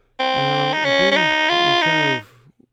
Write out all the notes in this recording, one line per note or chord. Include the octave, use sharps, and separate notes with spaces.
C4
D#4
C#4
C#4
D#4
F4
D#4